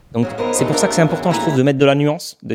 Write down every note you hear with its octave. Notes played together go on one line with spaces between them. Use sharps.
G#2 C#3 F#3
F#2 B3 D#4 A#4 C5 A#5
D#2 F#3 G#3 A3 D#4 A4
D4 F4 A#4 E5 F#5
E2 C#3 E3
A#2 G3 A3 E4 F#5 A#5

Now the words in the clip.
Donc c'est pour ça que c'est important, je trouve, de mettre de la nuance, de